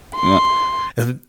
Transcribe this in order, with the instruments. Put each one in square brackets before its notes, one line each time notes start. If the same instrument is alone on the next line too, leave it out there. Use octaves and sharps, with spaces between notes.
[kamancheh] C6